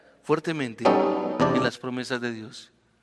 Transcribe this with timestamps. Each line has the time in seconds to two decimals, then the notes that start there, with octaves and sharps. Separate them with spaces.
0.85 F#3 G3 B3 C#4 D#4 A4
1.40 E2 C3 D4 D5